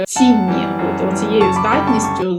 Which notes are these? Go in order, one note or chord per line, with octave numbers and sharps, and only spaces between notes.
F#2 F#5 A5
E3 G3
F#2
E3 G3
F#1 A5 C#6
B5 D6
F#2 D3 G3 G5 B5
A5 C#6
A5 C#6